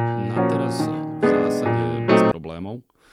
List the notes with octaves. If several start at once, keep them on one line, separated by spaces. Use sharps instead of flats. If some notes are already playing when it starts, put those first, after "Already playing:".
Already playing: A#2
F3 A#3 C#4 F#4
D#3
G#3 B3 D4
A#2
F#3 A3 C4 D#4